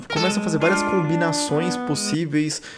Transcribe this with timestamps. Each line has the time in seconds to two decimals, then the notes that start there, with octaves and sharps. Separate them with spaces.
0.10 A#4
0.16 G#3 A4
0.60 D4 F4
1.04 D4
1.49 B3
1.94 G#3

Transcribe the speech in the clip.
começam a fazer várias combinações possíveis